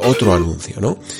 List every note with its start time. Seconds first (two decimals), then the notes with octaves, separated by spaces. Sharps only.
0.03 G4
0.12 A#4
0.22 F4